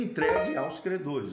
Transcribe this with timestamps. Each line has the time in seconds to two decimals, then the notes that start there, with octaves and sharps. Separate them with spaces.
0.21 A4
0.29 A#4
0.36 D#5